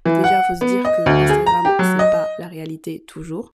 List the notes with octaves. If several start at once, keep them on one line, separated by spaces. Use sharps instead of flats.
E3
F#5
B3
D#5
D2
G#4
A#5
G4
F#3
D#5